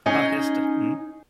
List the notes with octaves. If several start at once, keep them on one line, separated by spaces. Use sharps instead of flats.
C#4 D#4 G#4 D#5 G#5